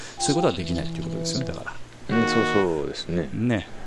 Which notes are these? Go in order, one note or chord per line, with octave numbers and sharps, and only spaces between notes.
F4 G5
E3
D#3 A#3 F#4